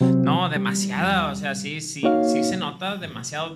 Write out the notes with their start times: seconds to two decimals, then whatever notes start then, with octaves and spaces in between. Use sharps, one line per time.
0.01 C3 F#3 C4
0.56 G3
2.03 A#3 D#4 F#4 C#5 F5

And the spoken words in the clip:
No, demasiada, o sea, sí, sí, sí se nota demasiado.